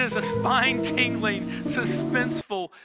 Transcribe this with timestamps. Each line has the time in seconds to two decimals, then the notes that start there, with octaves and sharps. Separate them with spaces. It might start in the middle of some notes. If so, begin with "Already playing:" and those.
Already playing: C3 E3 G#3
0.11 B4
0.22 A#4
0.33 A2 E3 G#3 C4
0.66 E4
0.78 E4
0.89 D#4
1.00 F3 A#3 C#4
1.65 D3 F#3 A#3 C#4 D4
1.76 F4
1.87 F#4
1.98 E4
2.09 D#4
2.20 D#4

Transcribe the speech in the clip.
is a spine tingling, suspenseful